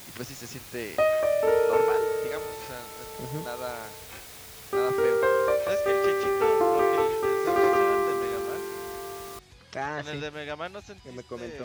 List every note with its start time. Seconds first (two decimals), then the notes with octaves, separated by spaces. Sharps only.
0.98 D#5
1.23 D5
1.43 A4
1.47 A#4
1.73 A4
4.73 G4
4.98 A#4
5.23 C5
5.48 D5
5.67 D5
5.86 G4
6.04 G4
6.23 G4
6.42 A4
6.61 F4
6.79 G4
6.98 A4
7.23 G4
7.47 F4
7.56 G4
7.63 F4
7.73 G4